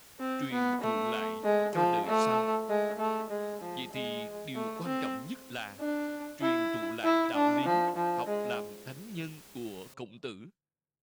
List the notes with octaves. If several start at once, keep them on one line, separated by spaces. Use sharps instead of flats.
C4
B3
A3
G#3
F3
A3
G#3
A3
G#3
F3
G#3
A3
C4
D4
E4
E4
D4
F3
F3
G#3